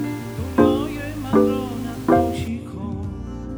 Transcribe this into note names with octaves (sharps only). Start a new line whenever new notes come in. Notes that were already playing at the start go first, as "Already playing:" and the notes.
Already playing: D4
A#3 D4 F4 G#4 C5
A3 D4 G4 B4
B3 E4 G4 C5 F5